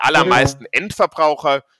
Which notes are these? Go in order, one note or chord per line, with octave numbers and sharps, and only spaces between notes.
E3
F#3
C#3